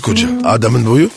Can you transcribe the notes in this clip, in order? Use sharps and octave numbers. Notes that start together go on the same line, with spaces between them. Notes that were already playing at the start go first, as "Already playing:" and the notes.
A3
A#3
B3